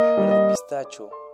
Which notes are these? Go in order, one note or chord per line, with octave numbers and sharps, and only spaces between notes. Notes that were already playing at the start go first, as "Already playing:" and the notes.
Already playing: A#3 D#5
G3
D#5